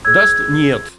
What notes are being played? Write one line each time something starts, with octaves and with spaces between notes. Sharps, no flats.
G#4 C#5 E6 G#6